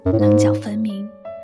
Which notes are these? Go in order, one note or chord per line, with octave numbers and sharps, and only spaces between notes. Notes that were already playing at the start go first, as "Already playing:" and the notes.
F#2
A2
G#2